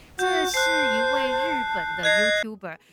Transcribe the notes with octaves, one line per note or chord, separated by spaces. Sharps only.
F#4 F#5 G6
C5 A5 F#6 C7
D#5 F#6 G#6 C7